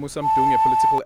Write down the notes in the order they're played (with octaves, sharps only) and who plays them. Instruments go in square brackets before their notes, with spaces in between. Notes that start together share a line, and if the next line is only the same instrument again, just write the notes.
[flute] A5